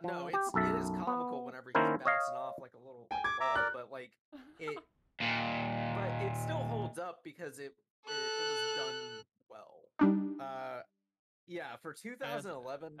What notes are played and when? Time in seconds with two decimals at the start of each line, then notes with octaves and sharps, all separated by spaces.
0.04 F3
0.33 G4
0.54 B1 F#2 A4 E5
1.07 B3
1.75 D#3 A#3 C#4 E4 A#4 C5
2.05 C#5 D#5 F5
3.11 G5 G#5
3.24 D6 G#6
3.40 E5 A#5 D6
3.55 A#4 D5 F#6
5.20 D#2 A#2
8.05 A4 F#6
9.99 G3 D4 D#4